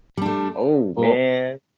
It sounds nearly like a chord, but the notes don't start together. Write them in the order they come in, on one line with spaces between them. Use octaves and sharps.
G3 D4 A3